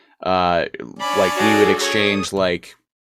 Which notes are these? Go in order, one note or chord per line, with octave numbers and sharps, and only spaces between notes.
C#4 D4 C#5 D5 B5 D6
G#3 D4 F#4 G#4 A4
C#5 D#6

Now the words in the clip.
uh like we would exchange like